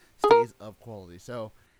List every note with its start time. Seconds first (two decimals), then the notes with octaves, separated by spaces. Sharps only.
0.24 G#4
0.31 A#4